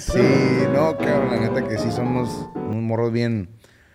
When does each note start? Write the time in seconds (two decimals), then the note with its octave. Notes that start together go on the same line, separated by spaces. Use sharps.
0.10 D5
0.20 A1 G#2 D#3 F#3 B3
0.59 C#5
0.98 C2 A#2 G3 B3 E4
1.37 C#5
1.51 C5
1.63 C#5
1.76 E1 D#2 D3 F3 G#3 D#5
1.87 F5
1.96 F#5
2.05 G#5
2.15 A5
2.55 D3 F#3 B3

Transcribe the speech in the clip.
Sí, no, cabrón, la neta que sí son unos, unos morros bien,